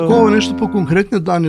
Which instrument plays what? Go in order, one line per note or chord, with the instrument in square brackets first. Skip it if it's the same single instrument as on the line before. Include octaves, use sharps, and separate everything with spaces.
[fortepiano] F2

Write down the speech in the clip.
такова нещо по конкретни данни.